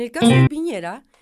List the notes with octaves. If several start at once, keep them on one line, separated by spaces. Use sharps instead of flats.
A#3
C3 C4